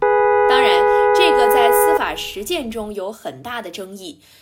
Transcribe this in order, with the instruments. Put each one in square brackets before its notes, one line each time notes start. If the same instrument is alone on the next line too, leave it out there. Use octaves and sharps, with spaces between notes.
[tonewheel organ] G#4 B4